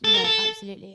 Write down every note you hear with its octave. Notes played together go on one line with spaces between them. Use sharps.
A4
A#4
A4